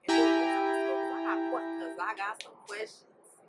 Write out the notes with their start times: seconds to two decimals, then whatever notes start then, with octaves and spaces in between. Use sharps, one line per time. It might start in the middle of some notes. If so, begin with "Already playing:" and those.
0.08 E4 G4 G5 G#5 A#5